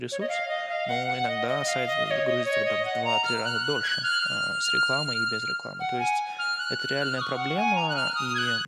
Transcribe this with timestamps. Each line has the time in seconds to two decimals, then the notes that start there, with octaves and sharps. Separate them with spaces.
0.12 C#5
0.20 D#5
0.29 F5
0.49 D#5
0.69 F5
0.88 F#5
1.08 F#5
1.28 D#5
1.48 D#5
1.67 F5
1.86 D#5
2.06 D#5
2.11 C#5
2.26 D#5
2.45 C#5
2.66 D#5
2.85 F#5
3.04 A#5
3.24 F6
3.44 F#6
3.63 F#6
3.83 G#6
3.88 F#6
4.03 F6
4.22 F6
5.80 F#5
5.99 G#5
6.39 F6
6.58 F#6
6.78 F#6
6.97 F#6
7.02 F6
7.17 D#6
7.22 C#6
7.36 F#5
7.57 G#5
7.76 A#5
7.89 F#6
7.96 F6
8.15 D#6
8.35 G#6
8.38 F#6